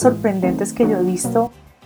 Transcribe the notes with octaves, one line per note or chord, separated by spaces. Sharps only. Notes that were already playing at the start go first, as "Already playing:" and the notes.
A2 E3 G#3 F4
D#3 F#3 A3 C4 D#4
D#3 F#3 A#3 D4 F#4
B2 F#3 A#3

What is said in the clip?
sorprendentes que yo he visto